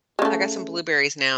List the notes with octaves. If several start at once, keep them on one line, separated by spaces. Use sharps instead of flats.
C#3 G#3 A3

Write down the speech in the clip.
I got some blueberries now.